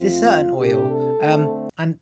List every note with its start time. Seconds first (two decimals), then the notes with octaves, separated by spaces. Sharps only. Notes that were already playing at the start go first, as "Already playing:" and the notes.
Already playing: F2 F3 A3 C4 F4
0.56 C3 A3 D4 G4
0.91 A4
1.25 D3 A3 C4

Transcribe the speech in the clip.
this certain oil. Um, and